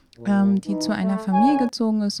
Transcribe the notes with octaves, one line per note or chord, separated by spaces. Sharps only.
A#2
E3 D#4
A3
A#2 D3 D#3 C#5 G#5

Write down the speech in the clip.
ähm, die zu einer Familie gezogen ist.